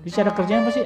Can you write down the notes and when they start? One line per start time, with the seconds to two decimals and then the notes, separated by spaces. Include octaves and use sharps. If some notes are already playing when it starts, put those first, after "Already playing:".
0.12 G#3
0.50 D5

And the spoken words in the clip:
Jadi cara kerjanya apa sih?